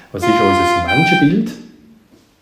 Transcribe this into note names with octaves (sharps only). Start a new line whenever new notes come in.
F4
G5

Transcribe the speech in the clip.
Was ist unser Menschenbild?